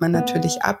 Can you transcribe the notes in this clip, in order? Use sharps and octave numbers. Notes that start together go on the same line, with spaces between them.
B3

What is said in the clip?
man natürlich ab.